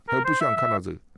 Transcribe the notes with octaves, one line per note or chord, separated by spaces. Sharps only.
A#4
C5
E5
E5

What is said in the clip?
他又不希望看到这个。